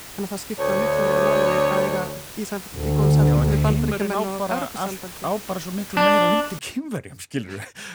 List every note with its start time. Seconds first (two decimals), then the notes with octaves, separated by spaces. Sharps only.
0.58 D2 C#5
2.74 D2
5.97 D4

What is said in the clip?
þannig að það skipti þá miklu meira máli að eiga í, samf í góðum samskipti við bandrækjumenn og örgisamböndi. Já, en heimurinn á bara svo miklu meira undir kínverjum, skilur við,